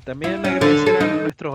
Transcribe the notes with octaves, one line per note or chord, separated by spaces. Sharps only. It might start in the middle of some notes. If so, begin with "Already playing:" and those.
E4
C#4
D3
A4
D#4